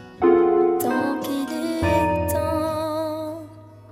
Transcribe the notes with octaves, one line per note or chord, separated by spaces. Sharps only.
C4 F4 G#4 A4 F#5
B3 D#4 C5
F2 D#4 D5 A#5 D#7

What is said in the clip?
tant qu'il est temps,